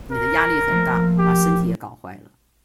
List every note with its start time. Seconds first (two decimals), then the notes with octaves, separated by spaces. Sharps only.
0.12 A#4
0.68 F3 A3 A#3
1.19 G4